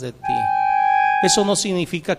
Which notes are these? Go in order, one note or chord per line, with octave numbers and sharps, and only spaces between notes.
G5 G#5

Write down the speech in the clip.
de ti. Eso no significa